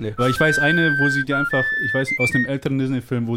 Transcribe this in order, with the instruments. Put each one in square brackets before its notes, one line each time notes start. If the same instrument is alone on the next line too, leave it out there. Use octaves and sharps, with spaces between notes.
[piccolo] E6
G6
F6
A6
C7
D7
A#6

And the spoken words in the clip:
Nee. Weil ich weiß eine, wo sie die einfach, ich weiß, aus einem älteren Disney-Film, wo